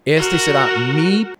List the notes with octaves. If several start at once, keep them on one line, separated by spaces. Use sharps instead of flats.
F#4 A#4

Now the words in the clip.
Este será mi